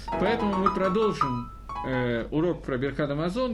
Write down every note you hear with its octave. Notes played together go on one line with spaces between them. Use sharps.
A#5
F#1 F#2 E3 B3 E5 G#5
F#5 A#5
G#5 B5
A#5 C#6
B5 D#6
C#6 E6
C#6 E6
B5 D#6
C#6
G#5 B5
G#5 B5